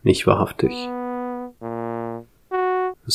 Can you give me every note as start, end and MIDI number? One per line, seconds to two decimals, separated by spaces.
0.64 1.45 59
1.62 2.17 46
2.52 2.88 66